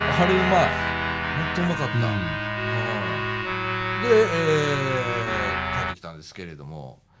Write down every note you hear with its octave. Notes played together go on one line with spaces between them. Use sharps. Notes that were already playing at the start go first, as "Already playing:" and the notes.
Already playing: E2 C3 E3 G#3 G#4
E4
D#4
A2 G#3 D#4
F#4
F#4
A2 F#3
F#4
E2 C3 F#3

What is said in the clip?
あれうまい。ほんとうまかった。ううん。ん。で、えー帰ってきたんですけれども、